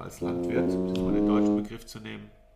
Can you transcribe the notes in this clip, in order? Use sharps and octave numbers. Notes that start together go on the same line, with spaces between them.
F2
F2
F#2
G#2